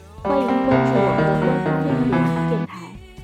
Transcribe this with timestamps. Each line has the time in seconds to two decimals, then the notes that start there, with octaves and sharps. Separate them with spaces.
0.24 G3 A#3
0.48 C4
0.71 C2
0.95 G3
1.18 D#3
1.42 F#3
1.65 D#3 B3
1.89 C3
2.12 E3
2.36 E3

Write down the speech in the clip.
欢迎关注我们的官方微博电台，